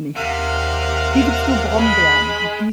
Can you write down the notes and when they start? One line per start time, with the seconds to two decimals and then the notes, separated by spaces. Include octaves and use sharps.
0.16 D#2 C3 D#3 A#4 F5 F#5
1.79 G#3 B5